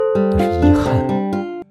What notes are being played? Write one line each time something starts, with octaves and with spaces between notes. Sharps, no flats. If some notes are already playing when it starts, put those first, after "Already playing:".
Already playing: A4 C5
G3
F4
D4
C3
G3
F4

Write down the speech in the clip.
那是遗憾，